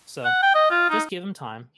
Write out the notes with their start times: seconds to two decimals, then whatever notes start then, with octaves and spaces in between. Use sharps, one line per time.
0.25 F#5
0.43 G5
0.55 D#5
0.71 F4
0.90 D#4